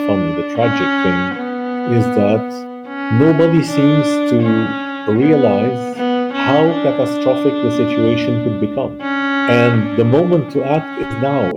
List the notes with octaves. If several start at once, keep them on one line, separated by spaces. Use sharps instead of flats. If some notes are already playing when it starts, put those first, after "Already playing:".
Already playing: D4
C#4
B3
C#4
D4
C#4
B3
B3
C#4
D4
C#4
D4
C#4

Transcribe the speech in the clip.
funny, the tragic thing is that nobody seems to realize how catastrophic the situation could become. And the moment to act is now.